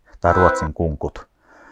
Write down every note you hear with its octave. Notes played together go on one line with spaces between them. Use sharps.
C4 E4 B4 C5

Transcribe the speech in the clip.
tai Ruotsin kunkut.